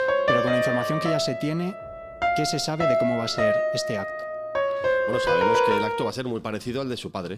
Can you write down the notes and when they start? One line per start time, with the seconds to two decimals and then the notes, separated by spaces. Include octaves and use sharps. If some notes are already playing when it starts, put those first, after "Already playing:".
Already playing: C5
0.08 C#5
0.28 D5
0.47 D#5
1.05 E5
2.22 F5
2.80 E5
3.38 D#5
4.55 C#5
4.84 C5
5.13 C5
5.27 B4
5.41 A#4
5.54 B4
5.71 A#4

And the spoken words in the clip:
Pero con la información que ya se tiene, ¿qué se sabe de cómo va a ser este acto? Bueno, sabemos que el acto va a ser muy parecido al de su padre.